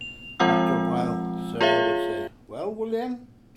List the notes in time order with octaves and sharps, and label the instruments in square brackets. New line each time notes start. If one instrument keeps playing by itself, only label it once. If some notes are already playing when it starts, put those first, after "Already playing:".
[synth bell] F7
F3 G#3 C4 F4 F#5 E6
F4 G#4 C#5 E5 F5